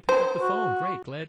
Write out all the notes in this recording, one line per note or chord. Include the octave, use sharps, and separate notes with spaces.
C5
F#4